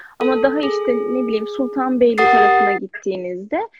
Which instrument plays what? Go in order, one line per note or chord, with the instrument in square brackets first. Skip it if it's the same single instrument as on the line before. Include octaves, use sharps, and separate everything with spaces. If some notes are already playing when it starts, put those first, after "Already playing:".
[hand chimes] A4
G#4
G4 A#4 F#5 D#6 A6 C7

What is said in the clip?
Ama daha işte ne bileyim Sultanbeyli tarafına gittiğinizde